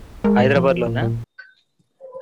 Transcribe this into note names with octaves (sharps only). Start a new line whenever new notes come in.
G#3 A#4
A#2
F3
F3
A#2
A#2